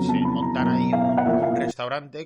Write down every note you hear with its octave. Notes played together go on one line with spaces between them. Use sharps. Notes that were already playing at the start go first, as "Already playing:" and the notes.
Already playing: F2 C#3 F#3 B3 A#5
A5
B5
A#5
B2 F#3 A#3 A#5
F5
E5
F5
F#5
A#2 F3 A#3 E5
F5